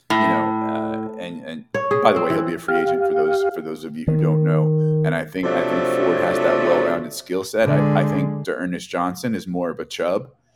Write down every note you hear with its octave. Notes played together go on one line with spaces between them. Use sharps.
A2
C#5
G#4
C4
E3
G4 F5
D#3
C3 F3 F#3 A3 D4 A4
D3 G#3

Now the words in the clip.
you know, uh, and and by the way, he'll be a free agent for those for those of you who don't know. And I think I think Ford has that well-rounded skill set. I, I think Ernest Johnson is more of a Chubb,